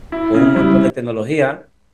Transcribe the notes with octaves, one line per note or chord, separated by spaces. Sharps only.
E4
C#3
G3 E4